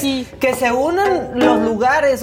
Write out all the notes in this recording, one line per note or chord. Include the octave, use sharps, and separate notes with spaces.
B3 G4 C5
D#4 G#4 D#5 A5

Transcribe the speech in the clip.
sí. que se unan los lugares,